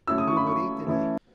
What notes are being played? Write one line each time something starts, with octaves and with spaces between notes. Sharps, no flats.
F#3 A3 C#4 E4 E6
D#6
C#6
B5
C#6
E3 A3 C#4 E4